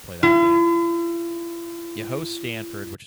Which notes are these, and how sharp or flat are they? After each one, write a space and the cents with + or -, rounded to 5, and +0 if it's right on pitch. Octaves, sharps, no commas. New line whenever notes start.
E4 +45